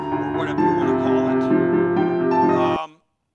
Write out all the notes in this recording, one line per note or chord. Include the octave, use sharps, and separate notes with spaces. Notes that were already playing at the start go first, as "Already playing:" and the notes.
Already playing: D2 A#5
D2
D2
F3 A5
C3
C3
C3
F3
F3
F3 G5
C3
A5
F3
D#5